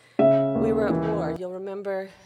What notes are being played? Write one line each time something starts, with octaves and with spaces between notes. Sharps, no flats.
C#3 E5
D#2
E3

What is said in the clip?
We were at war. You'll remember